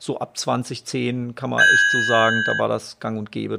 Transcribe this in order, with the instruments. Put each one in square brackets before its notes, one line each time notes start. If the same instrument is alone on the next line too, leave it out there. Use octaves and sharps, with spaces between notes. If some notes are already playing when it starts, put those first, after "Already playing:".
[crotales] G6 G#6 F#7